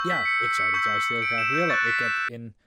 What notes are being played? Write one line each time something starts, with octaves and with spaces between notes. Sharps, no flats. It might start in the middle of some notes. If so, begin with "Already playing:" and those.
Already playing: C#6 E6 G6
B6
C#7
C#7
C#6 E6 G6
D7
E7
G6
C#6 F#6 A6
B6
E7